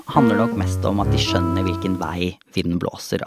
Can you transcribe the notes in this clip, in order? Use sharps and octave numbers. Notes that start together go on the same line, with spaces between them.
A#3
F#2
C#2 G#2
F#2 E4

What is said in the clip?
handler nok mest om at de skjønner hvilken vei vinden blåser.